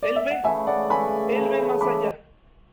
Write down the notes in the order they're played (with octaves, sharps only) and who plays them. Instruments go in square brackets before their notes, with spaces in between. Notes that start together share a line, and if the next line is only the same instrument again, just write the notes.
[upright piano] D5
E5
F#5
[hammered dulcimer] C#3 E3 A3 [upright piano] E5 G#5
[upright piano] D5 F#5
[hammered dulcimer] C#3 E3 A3 [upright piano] G#5 B5
[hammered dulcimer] C#3 E3 A3
[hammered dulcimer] C#3 E3 A3 [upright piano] B5 D6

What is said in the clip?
Él ve, Él ve más allá.